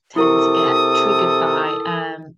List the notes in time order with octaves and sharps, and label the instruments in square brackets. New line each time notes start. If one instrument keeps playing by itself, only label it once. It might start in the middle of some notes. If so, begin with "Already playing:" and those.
[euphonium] C3 [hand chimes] E4 A#4 C#6 [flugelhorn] A4 [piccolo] D#6